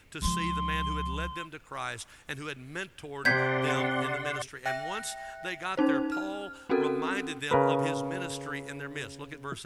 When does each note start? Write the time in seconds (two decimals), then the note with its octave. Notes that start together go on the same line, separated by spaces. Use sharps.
0.22 C#2 F3 C6
3.25 C3 C4 D5 F#5 C6 G6 G#6 B6
4.66 E5 G5 F#6 A#6
5.77 C#4 D#4 C5
6.12 F6
6.69 C4 C#4 F#4 A4 A#4
7.51 C#3 A#4 B4